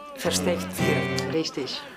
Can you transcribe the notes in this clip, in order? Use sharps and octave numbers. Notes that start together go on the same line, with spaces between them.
F#2
F#2 C3 G4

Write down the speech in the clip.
versteckt wird. Richtig.